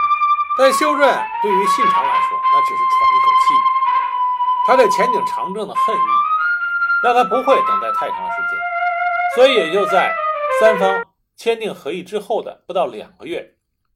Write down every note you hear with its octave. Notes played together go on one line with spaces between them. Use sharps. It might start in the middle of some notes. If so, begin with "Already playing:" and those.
Already playing: D6
D#6
D6
C#6
C#6
C6
B5
A5
A#5
B5
C#6
C#6
A#5
B5
C6
C6
B5
C6
B5
C6
C6
D6
D#6
F6
F6
F6
E6
E6
D6
C6
E6
E6
B5
A#5
F5
C#5
D5
D#5
E5
D#5
F5
E5
D#5
D5
C5
B4
B4
A#4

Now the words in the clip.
但修正对于信长来说，那只是喘一口气。他对前景长政的恨意，让他不会等待太长的时间，所以也就在三方签订和议之后的不到两个月，